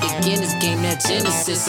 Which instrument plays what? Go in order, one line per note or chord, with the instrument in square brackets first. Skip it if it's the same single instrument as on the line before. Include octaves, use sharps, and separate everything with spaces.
[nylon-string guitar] F3 C4 G4 D5 [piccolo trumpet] A5
[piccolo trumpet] A5
G5
[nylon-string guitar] F3 C4 G4 D5 [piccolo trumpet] A5